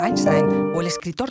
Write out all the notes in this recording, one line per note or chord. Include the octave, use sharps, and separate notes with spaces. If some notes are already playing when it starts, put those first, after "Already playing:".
Already playing: F4
D3 G3
G2 A#4 D5
D3 G3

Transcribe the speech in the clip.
Einstein o el escritor